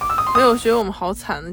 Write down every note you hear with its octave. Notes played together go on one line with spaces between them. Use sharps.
D6
E6
D#6
C6
D#6